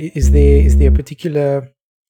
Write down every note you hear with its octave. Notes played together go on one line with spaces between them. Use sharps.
C#2